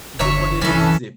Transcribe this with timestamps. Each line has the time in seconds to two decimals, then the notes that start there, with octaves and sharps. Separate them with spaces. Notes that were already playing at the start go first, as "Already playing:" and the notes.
0.19 F#1 D3 C#5 E5 C#6
0.62 C2 F#2 E3 C#4 A4